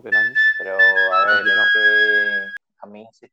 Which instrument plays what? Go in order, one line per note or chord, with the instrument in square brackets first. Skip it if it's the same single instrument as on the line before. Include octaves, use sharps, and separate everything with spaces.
[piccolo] A6
A6
A6
G#6
E6
F#6
G#6